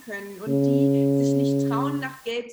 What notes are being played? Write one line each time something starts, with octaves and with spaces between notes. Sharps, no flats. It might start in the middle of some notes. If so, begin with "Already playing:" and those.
C#3